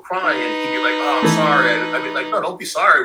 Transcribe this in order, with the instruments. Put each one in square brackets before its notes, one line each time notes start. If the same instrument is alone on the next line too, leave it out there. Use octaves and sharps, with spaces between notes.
[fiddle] D#4 B4
[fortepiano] E3 A3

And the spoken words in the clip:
crying and he'd be like, Oh, I'm sorry. And I'd be like, No, don't be sorry.